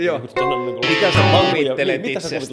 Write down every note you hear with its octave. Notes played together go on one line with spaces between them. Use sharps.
F#4 C5
C#3 E4 A4
G#2 F#3 G3 C#4 D#6